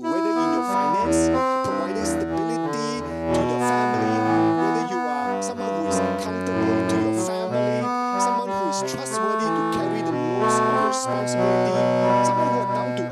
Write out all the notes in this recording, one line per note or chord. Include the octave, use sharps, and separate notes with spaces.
E4
B3
G3
E2
C4
G2
E2
E3
D3
E2
B2
B3
A2
E3
B3
B3
G2
G2
F#2
F#2
A2
A2
F#3
B2
B3
G3
G3
C3
A3
E3
B2
B2
A3
C4
B2
F#3
B2
G3
B2
B2